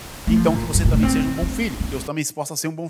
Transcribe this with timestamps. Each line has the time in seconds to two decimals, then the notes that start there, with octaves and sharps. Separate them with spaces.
0.27 A3
0.36 F3
0.45 D3
0.55 A#2
0.74 G2
0.85 A#2
0.93 A3
1.03 C4
1.42 D4
1.80 C4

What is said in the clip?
então que você também seja um bom filho, que eu também possa ser um bom